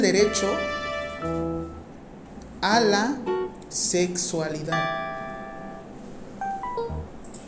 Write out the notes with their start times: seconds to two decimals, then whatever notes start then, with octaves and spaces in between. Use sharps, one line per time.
0.19 D2 D5 E5
1.22 D#2 E3 E6
2.72 E3 A#3 E4
2.93 C4
3.26 F#4 A#4 A5
4.72 E5 G5 D6 G#6 A6
6.41 G5
6.63 B5
6.77 A#4
6.89 D#2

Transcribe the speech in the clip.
derecho a la sexualidad?